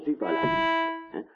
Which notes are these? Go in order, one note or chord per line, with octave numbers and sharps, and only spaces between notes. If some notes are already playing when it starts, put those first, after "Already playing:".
E4